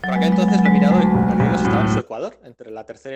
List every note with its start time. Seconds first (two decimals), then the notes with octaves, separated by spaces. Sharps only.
0.04 F#3
0.16 G#3 B3
0.32 G#3
0.40 B3
0.48 F#3
0.58 F#3
0.65 D3 G#3
0.90 D2 A3
1.15 B1
1.40 B1
1.60 F#3
1.65 A2 G#3